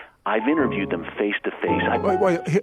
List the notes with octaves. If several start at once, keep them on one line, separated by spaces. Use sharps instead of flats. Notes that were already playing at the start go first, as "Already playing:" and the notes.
A5
C6
D#2 C#3 G#3 C#5 C#6
F#2 E3 C4 A4 A5
A4 A5
G#4 G#5
F#4 F#5
F#4 F#5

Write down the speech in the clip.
I've interviewed them face to face. Wait,